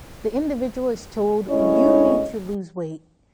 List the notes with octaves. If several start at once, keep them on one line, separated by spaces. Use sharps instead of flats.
D2 G#3 C#4 E4 C#5 D#5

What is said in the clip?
The individual is told, you need to lose weight.